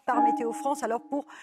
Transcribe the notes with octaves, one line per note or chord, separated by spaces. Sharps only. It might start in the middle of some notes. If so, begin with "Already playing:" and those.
D4 D#4 D#5 G#5